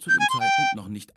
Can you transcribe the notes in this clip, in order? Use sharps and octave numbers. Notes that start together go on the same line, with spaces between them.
G6
G#5
C6
G5